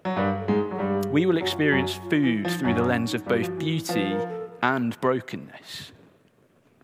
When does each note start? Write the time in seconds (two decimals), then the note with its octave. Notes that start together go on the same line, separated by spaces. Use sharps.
0.05 F#3
0.16 G2 G3 A#4
0.38 A4
0.48 G#2 G#3 G#4
0.71 F#3
0.74 G#4
0.78 G2 G3 G4
1.41 F#2 F#3 F#4
1.51 F4
1.61 F#4
1.72 F#2 F#3
2.03 F4
2.23 E3
2.33 E4
2.45 F3
2.56 D#4
2.64 F#2 F#3 D4
2.85 C#4
3.06 D#4
3.26 G2 G3 F#4
3.42 F3
3.57 E3
3.72 E3
3.89 F3 B4
4.09 A#4
4.29 A4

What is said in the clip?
we will experience food through the lens of both beauty and brokenness.